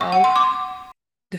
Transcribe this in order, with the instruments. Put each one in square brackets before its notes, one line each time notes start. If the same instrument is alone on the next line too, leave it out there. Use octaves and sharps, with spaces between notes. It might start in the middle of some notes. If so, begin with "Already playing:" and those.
[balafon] C#6
F#5
C6
D6